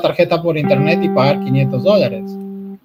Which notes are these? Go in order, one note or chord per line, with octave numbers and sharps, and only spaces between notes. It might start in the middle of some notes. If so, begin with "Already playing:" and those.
G3 G4